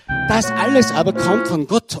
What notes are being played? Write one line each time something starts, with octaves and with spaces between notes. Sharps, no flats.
C#2 C3 E3 G5
A#2 A3 F#4 C#5 C#6
C#4 E4 F4 C5